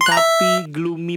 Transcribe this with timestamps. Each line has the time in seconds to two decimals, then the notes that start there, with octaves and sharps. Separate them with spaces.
0.01 C6
0.06 F#6
0.12 A#5
0.17 E5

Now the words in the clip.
tapi gloomy